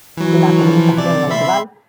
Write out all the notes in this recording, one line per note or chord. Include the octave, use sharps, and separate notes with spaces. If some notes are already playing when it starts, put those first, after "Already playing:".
E3 F#3
E3 F3
C3 D5
E5 B5 C6